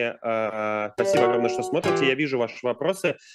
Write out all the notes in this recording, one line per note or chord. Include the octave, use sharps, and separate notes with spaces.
G3
F#4 A#4
E3 F4 G4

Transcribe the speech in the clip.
А, спасибо огромное, что смотрите. Я вижу ваши вопросы,